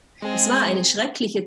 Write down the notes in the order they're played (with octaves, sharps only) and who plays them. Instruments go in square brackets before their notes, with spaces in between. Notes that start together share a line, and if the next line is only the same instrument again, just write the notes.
[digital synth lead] G#3 [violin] C4 G#4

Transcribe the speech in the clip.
Es war eine schreckliche